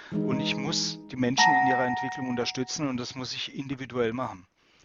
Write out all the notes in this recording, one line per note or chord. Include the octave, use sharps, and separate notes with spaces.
E3 G#3 D#4
F#5 A5 A#5 A#6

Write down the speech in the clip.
und ich muss die Menschen in ihrer Entwicklung unterstützen und das muss ich individuell machen.